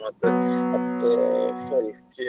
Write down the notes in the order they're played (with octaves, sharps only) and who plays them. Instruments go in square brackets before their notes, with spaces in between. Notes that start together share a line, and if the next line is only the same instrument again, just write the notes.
[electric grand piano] F#3 B3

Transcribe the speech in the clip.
Att, att eh, folk